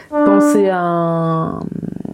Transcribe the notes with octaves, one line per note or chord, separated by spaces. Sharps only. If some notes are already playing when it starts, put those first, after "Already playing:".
D4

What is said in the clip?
penser à un,